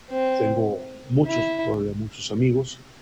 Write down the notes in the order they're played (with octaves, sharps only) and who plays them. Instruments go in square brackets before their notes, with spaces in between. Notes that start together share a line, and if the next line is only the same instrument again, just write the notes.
[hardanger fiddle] C4
E4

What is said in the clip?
Tengo muchos, todavía muchos amigos,